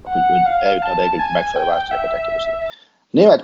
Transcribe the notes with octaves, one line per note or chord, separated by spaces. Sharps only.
F#5
F5
A5
G#5
G5
E5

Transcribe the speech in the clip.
hogy, hogy eljutni odaig, hogy megfelelő választ a te Német